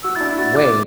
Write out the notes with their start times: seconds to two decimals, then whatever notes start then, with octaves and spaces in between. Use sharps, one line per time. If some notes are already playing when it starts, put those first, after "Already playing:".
0.04 F#4 E6
0.15 E4 A6
0.21 D4
0.29 E4
0.38 F#4 A6
0.56 D6